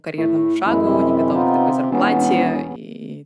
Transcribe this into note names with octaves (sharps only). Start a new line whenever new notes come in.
A2
A1 F#2 G#3 E4
C3
B3 D#4 F4
E1 B3 C#4